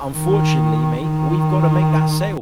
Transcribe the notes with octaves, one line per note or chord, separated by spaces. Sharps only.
D#3
D#3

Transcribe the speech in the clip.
unfortunately, mate, we've got to make that sale